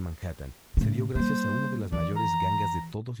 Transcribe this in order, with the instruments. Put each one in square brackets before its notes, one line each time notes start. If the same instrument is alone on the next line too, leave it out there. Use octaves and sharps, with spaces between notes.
[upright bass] A2 C#3
[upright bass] G3 A#3 [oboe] C5
[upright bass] D#3 E3 [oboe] D5
[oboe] A#5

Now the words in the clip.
Manhattan se dio gracias a una de las mayores gangas de todos